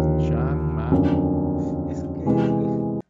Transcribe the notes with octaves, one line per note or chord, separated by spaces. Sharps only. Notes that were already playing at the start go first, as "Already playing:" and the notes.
Already playing: D#2 D3 F3
F2 D3 F#3 A#3 C#4
C3 E3 G#3 B3